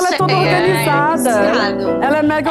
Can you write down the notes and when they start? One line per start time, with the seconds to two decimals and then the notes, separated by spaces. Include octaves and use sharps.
0.20 D3 G3
0.44 C#4 E4 B4 E5
0.66 D3 G3
0.91 C#4 E4 B4 E5
1.14 G3 B3
1.38 C#4 E4 B4 E5
1.61 G3
1.85 C#4 E4 B4 E5
2.08 A2